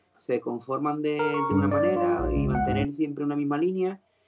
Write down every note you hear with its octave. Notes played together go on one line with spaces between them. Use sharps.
A#4
C#6
G2
D5
F4
A#1
C#2
F#5
G#2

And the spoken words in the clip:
se conforman de, de una manera y mantener siempre una misma línea